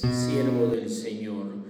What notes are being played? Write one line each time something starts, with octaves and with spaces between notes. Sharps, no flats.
B2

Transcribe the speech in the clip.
siervo del Señor,